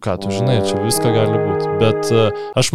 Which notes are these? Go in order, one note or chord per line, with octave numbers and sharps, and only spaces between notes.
G2
G#4
D#3